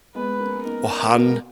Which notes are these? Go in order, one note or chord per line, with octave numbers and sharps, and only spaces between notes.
G#3 B3 B4
A#3 C#4
B3 D#4 A#4
A#3 C#4
G#3 B3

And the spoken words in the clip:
Og han